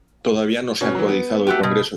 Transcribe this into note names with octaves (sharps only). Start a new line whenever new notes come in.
B2 C#4
E3 F#3
B3
A3 F#4 G4
B2